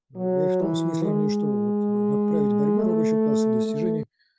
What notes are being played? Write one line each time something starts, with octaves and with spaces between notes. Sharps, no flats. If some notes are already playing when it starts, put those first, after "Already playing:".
F#3
E3
G#3
A3
A3